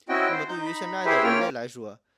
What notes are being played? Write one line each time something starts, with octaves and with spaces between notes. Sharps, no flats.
C4 C#4 E4 F#4 D#5 G5
C5
D#4 G6
D#4 B5
E4 G4 G#4 B4 C5 E5
A#3 C#4 F4 C#5 G5 F6